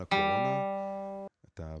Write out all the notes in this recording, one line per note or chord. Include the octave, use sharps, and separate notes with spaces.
G3